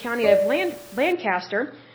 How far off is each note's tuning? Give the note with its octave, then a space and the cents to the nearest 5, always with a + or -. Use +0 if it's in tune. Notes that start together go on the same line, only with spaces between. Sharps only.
D5 -10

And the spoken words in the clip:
county of Land, Lancaster.